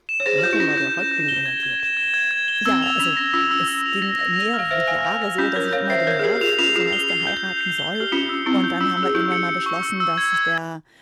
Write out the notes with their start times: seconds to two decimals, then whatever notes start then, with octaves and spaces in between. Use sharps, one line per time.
0.09 E7
0.20 C#5
0.26 G#4 C5 A#6
0.38 G4
0.43 F4 G6
0.53 E4
0.60 C#4 A#6
0.77 G6
0.95 E7
1.11 G6
1.28 G7
1.46 G#6
1.63 G#6
1.80 E7
1.97 G#6
2.14 G#6
2.31 G#6
2.48 G7
2.65 C4 E6
2.83 F7
2.99 C#4 F7
3.17 A#6
3.33 C#4 F4 E6
3.51 E6
3.68 E6
3.86 F7
4.02 A#6
4.19 A#6
4.36 F7
4.54 F6
4.59 F5
4.70 C5 E5 F6
4.88 F5 G#5 F6
5.04 F5 G#5 F7
5.22 A#6
5.38 C#4 F4 G6
5.56 A#4 C#5 G6
5.73 C#5 F5 G6
5.90 C5 E5 C7
6.07 A#4 C#5 G6
6.19 G#4
6.24 G4 A#4 C7
6.41 F4 G#4 F7
6.59 C#4 F4 F7
6.76 F4 G#4 C7
6.92 G7
7.09 C7
7.27 G6
7.44 G6
7.61 C7
7.78 G7
7.95 C7
8.00 G4
8.12 C#4 F4 C#7
8.29 E6
8.46 C4 E4 E6
8.64 G6
8.80 C#4 F4 E6
8.97 E6
9.03 G#4
9.15 E4 G4 G6
9.32 C#7
9.49 C#7
9.66 C#6
9.83 E6
10.00 E6
10.18 G#6
10.34 G#6